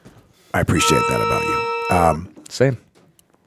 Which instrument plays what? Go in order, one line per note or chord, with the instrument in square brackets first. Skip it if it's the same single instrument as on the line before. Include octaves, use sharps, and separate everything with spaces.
[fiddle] A#4 E6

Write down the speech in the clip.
I appreciate that about you. Um, Same.